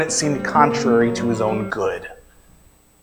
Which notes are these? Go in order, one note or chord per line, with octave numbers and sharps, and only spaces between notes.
C4
G3
C4
A#3
C#3
A#3
F#3
G2
F#3
G3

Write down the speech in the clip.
it seemed contrary to his own good.